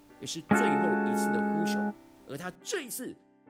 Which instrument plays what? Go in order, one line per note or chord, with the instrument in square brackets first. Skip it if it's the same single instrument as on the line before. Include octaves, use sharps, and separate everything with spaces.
[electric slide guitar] G#3 C#4 F4 F#4 A4